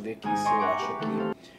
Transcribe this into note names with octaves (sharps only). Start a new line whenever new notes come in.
G#2 D#3 D#4 G#5 D#6
D5 D#5 G#5 A#5 C6 C#6
E5 F#5 G5 A#5 C#6 D6
G4 B4
D#3 E3 A3 A4
C4 A4 F5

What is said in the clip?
ver aqui se eu acho aqui